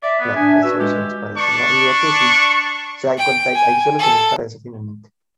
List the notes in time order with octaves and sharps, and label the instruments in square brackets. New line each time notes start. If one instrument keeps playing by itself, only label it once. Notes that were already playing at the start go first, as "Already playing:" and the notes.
[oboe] D5 [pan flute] E5
[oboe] B3
[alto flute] D4 [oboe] G#5
[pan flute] F#4 [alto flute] B4 [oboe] E6
[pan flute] G#3 [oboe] G4
[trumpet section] D4 C#6
[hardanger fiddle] G5
G#5
A4